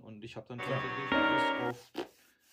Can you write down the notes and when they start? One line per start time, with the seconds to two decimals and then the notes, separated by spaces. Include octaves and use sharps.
0.59 G2 F#3
1.12 G2 A#2 C#4 D#4 A#4